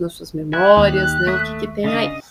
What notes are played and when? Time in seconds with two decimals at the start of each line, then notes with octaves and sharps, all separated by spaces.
0.53 E4 G#5 F#6
0.77 D#2 D#4 G4
1.27 A3 E5 D#6
1.84 C#3 D4 D#5 F5